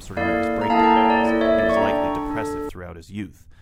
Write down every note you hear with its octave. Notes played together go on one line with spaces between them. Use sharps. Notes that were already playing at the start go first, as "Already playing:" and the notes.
A#3 E4 A4 D5 F5
A#5
A#3 E4 A4 F5 A5
G5 A#5
C#5
D5
A#3 E4 A4 D5
C#5 E5
D5
C#6
D4 A4 G5 A#5
D4 A4